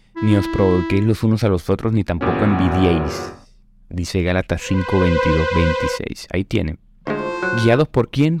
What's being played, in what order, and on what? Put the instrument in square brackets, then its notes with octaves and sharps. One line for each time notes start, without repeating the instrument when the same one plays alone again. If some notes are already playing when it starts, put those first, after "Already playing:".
[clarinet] E4
[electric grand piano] G1 A#2 C#4 [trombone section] E2 F#4
[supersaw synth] B4 C5
[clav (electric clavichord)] D2 G#3 [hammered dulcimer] A2 F3 C#6 [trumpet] C5
[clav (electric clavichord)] F#3 [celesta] F#6